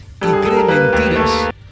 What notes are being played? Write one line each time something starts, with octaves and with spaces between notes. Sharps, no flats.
G2 A4
G#4
G2 A4
A#4
A#3 B4
D#2
A3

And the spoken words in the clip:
y cree mentiras